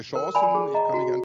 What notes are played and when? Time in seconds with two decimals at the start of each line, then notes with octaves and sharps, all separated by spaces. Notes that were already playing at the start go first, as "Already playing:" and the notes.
0.16 A#4
0.35 D5 G#5 B5
0.55 G#4
0.74 D#5 A#5
0.94 F#4